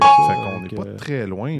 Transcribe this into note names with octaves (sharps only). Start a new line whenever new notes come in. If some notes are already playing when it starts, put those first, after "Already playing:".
G#5 C#6